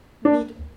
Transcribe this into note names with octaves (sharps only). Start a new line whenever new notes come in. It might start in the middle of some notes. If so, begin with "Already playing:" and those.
D4